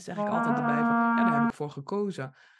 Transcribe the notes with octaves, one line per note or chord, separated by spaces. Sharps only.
G#3
A3
A#3
B3
A#3